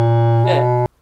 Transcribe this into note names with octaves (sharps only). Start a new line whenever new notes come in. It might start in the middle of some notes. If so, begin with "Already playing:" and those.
Already playing: A#2
B2